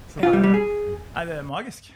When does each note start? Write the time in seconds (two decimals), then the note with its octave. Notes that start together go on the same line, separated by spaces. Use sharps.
0.23 F4
0.33 G3
0.44 G3
0.54 G#4